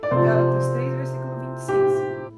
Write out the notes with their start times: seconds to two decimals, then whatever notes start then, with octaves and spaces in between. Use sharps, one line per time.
0.03 D5
0.11 C3 F3 C5
1.68 G4